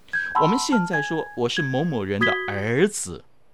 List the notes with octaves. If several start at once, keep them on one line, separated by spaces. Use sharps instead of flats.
G6 G#6
F#5 A5 B5 C6 E6
A5 F6
G#5 G#6
G#6
F#4 D#6 G#6 B6 G7